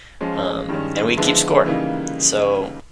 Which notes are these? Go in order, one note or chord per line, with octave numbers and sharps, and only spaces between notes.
F3 G#3 C#4
G2 D#3 G#3 C#4
D3 F3 G#3 B3 E4
C#3 E3 G3 A#3 D#4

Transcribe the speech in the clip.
um, and we keep score. So,